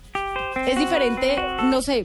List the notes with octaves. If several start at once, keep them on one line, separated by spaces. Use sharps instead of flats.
G4
C5
C4
F#4
B4
C4
F#4
A4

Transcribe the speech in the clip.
Es diferente, no sé,